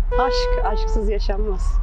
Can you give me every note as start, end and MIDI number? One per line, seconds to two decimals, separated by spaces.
0.12 0.61 71
0.63 1.01 69